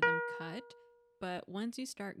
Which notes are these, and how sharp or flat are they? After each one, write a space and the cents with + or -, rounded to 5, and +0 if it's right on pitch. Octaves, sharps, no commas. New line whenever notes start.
A#4 +40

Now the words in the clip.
them cut. But once you start